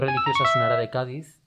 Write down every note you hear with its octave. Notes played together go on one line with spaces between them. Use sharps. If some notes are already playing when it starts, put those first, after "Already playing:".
G#5
E6
A#5
C#6
E5